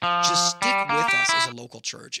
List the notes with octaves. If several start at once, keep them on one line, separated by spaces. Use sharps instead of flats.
F3
G3
A#3
G4
E4